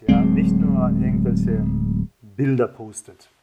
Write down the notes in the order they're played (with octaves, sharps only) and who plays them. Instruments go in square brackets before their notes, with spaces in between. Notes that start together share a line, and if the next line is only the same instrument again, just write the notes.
[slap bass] D1 F#3 G#3 C4